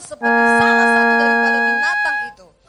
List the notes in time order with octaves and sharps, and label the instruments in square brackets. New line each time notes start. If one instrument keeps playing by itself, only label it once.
[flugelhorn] A#3 [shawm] G#5